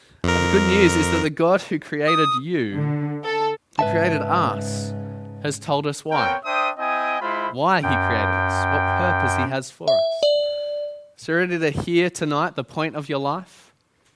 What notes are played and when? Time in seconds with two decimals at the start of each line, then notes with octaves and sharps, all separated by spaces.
0.24 F2 A#4
2.08 D#6
2.73 D3
3.24 A4
3.79 G#2 C#3 B4 E5 A5
6.11 B3 C4 A#4 C#5 G5
6.45 D4 C5 E5 G5 D#6
6.78 C4 E4 D#5 G5 G#5 D#6
7.21 G#3 E4 F4 C5 B5
7.83 F#2 G5
9.88 E5
10.23 D5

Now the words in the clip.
Uh, the good news is that the God who created you, who created us, has told us why. Why he created us, what purpose he has for us. So, ready to hear tonight the point of your life?